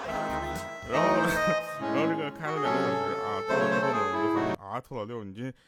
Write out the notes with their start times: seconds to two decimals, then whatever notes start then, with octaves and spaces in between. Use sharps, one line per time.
0.07 D#3 G#3 C4 D#4 E5
0.93 E3 A3 D#4 D#5
1.14 C5
1.36 D#5
1.78 A2 G#3 C#4
2.46 F#4
2.55 G#4
2.63 C3 F#3 C#4 A4
3.49 C#3 F#3 A3 C5
3.59 C#5
3.70 C5
3.81 A4
3.92 G#4
4.13 E4
4.34 C3 F#3 A3 D#4 F#4